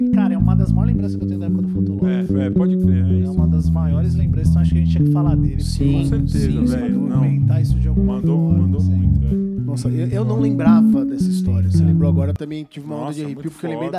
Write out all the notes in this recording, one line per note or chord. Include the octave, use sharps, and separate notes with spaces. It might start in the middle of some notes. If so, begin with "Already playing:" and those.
Already playing: B3
G3
A1
A1
G2
G2
F#3
G2
F#3
G2
F#3
F#2
F#3
E2
E2
B2
F#1
E2
E2
D3
E1
E1
C#3
E1
D2
B3
G3
C#3
A2
B1
G3
E3
F#2
F#2
C#2
G3
B2
B2
B2
C#4
A3
C#4
F#3
F#2
E3
F#2